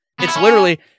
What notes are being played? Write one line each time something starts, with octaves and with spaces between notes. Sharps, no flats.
B3
E4
C#4